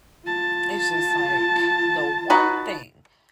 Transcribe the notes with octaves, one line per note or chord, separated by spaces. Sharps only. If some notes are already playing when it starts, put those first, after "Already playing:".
F4 A5
D#4 F#4 B4